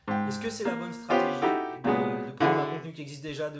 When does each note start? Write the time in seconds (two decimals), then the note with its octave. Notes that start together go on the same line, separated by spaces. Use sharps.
0.08 G#2 G5
0.65 A#3
1.10 B3 C#4 F4 G4 C5 G5
1.42 D#4 E4 F#4 G4 A4
1.84 A#2 F#3 G#3 B3
2.40 D3 E4 F#4 G#4